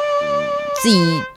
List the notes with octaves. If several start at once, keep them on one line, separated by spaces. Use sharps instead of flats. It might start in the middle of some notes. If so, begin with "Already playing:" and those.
Already playing: D5
C5